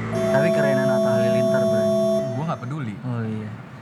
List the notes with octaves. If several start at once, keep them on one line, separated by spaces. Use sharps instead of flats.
G#3 F#4 E5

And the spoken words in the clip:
Tapi kerenan Atta Halilintar, Bray. gue nggak peduli Oh iya.